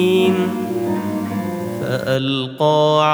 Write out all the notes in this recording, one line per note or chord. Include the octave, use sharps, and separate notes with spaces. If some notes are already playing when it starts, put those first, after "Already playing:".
Already playing: G#2
A#3
G2
A#3
A#2
G2 D#4
G#2
A#3
G#2
G2 F3
A#2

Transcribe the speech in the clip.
فألقى